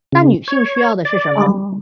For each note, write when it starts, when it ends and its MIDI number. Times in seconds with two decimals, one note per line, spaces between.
0.12 0.34 49
0.48 0.93 73
1.05 1.46 74